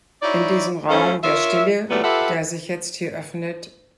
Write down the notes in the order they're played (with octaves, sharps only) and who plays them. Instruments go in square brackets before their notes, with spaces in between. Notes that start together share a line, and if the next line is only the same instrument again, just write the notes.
[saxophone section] D#4 E4 F#4 C#5 D5
F#2 A3 C#4 A4 C5 F5
F4 A#4 C#5 E5
A#2 E3 F#3 G3 A3 B3
F4 G4 A4 B4 E5 F#5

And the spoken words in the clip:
in diesen Raum der Stille, der sich jetzt hier öffnet,